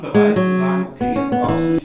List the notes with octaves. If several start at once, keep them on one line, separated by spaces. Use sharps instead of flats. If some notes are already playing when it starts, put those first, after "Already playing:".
G#3
F#3
B3
C#4
B3
D#3
E3